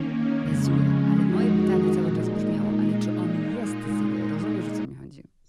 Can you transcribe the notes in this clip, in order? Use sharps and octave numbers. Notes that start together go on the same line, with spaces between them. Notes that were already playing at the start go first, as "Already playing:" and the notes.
Already playing: D#3 A#3 C#4
F2 C#3 G#3 C#4
F2 D#3 G#3 D#4 F#4
A#2 G#3 D#4